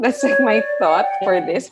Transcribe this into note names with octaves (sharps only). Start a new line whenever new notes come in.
D5
C#5
D5
F#5
G5
F#5